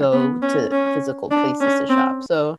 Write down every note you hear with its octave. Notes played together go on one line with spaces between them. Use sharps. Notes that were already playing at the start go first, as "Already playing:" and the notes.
B3
C#4
C#4
D4
C#4
C4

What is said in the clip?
go to physical places to shop. So